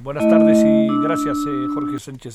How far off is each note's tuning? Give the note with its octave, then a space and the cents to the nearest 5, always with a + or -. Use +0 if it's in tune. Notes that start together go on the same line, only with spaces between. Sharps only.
A3 +0 E4 +0 D#5 +5
D4 +0 E6 -15